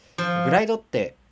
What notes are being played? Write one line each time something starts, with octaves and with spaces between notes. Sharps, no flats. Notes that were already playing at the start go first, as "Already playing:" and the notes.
F3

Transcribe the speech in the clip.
グライドって